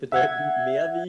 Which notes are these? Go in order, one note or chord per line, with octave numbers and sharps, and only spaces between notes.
E5 F#5 G#6